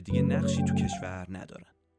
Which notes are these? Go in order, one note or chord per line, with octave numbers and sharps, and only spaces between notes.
F#2 C#3 F#3 A3 B4
C#5
G5
G5
G5
F5